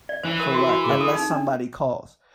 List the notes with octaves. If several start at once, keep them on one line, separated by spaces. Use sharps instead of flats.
D5
E3 C5
A#4
F#4
F#4
G#4
A4
D#4
D4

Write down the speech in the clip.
For what? Yeah. Unless somebody calls.